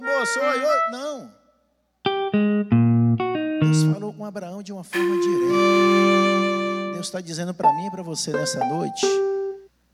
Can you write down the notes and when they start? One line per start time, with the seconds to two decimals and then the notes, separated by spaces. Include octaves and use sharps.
0.04 A#4
0.40 C4
0.69 E5
2.06 G4
2.34 G#3
2.72 A#2
3.20 F#4
3.35 D#4
3.62 D#3
4.93 F4
5.48 G3 D5
7.63 A5
8.34 C5
8.61 G5
9.03 G4